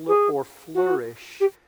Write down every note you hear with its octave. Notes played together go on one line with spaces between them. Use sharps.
G#4
F#4
G4